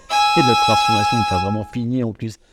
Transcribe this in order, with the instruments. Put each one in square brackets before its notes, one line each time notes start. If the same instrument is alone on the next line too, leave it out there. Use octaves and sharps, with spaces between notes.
[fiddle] G#5 E6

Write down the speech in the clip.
Et la transformation n'est pas vraiment finie en plus.